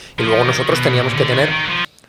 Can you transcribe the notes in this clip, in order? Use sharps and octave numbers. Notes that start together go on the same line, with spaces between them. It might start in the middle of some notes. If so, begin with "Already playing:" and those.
F3
D#3
B2
A#2
D3
D#3
D#3
F#3
F3